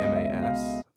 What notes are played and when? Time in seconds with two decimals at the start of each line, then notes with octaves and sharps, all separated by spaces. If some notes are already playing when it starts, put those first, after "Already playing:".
Already playing: C#2 B2 D#5
0.16 E5
0.30 B2
0.43 F5